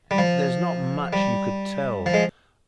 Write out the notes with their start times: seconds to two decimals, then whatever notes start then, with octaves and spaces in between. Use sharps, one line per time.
0.11 G3
0.18 F3
1.13 G3
2.06 F3
2.14 G#3